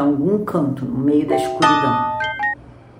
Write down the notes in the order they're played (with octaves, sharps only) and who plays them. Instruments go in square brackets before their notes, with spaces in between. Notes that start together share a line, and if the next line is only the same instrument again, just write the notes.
[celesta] F#4 E5 G5
[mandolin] D#5 A5 [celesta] D6 D#6 F#6
[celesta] G6 C7 G7
G#5 A#6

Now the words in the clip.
algum canto no meio da escuridão,